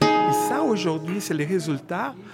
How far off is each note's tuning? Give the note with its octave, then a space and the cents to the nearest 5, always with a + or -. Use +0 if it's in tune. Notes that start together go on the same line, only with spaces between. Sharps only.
D#4 +10 G#4 +20